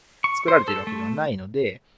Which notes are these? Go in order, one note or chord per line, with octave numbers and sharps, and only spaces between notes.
C#6
C5
A4
A3